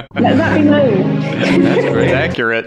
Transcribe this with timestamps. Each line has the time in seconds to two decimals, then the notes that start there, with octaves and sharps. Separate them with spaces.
0.12 G#2 F3 G#3 C#4
0.71 C3 D#3 G#3 C#4
1.30 C#3 F#3 C#4
1.89 F2 C3 F#3 C4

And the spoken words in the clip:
Let that be known. That's It's great. accurate.